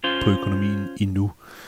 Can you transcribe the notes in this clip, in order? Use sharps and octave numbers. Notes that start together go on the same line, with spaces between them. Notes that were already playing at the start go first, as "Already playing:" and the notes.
C#4 F4 C5